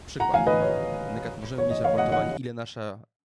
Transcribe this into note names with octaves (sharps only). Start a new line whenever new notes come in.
F#5 A#5
F5 G#5
B4 D#5
C#5
C#5
D#5
C#5 F5
D#5 F#5
D#5 F#5